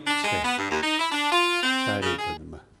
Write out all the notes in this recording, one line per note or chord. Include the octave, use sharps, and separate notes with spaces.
D4
G#3
B3
G2
D#2
D#4
E4
D4
F4
C4
C#3
G#4